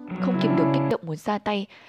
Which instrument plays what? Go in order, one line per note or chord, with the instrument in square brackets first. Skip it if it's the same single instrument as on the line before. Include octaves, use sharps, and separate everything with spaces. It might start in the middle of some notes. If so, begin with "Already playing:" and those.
Already playing: [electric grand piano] B3 D4
[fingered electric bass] F#3
[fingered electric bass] C#3 [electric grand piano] E4
[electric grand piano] D4
C#4 E4
[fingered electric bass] C#3